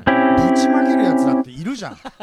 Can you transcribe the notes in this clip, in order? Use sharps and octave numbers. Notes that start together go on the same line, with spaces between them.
C4 C#4 E4 G4